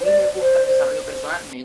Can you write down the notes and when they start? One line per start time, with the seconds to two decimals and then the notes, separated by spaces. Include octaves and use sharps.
0.01 C5
0.05 D5
0.42 C5